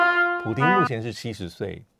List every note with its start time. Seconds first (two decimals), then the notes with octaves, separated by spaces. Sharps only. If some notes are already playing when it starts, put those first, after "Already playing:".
Already playing: F4
0.61 B3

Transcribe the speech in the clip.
普廷目前是七十岁，